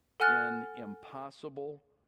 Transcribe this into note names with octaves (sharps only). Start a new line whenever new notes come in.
A4 F#5 G#5 F6 F#6 A6